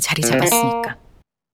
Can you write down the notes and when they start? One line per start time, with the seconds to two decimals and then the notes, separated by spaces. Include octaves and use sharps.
0.23 A#2
0.33 C3
0.42 F3
0.52 A#3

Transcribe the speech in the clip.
자리 잡았으니까.